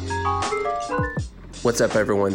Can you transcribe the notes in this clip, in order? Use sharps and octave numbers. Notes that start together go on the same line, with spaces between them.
A#5 G#6
G5 G#5 B5 C#6 D#6
G#4 A4 E6 C7
D5 F5 D6
D4 A#4 B4 B5 C6 F#6
A6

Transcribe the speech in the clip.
What's up, everyone?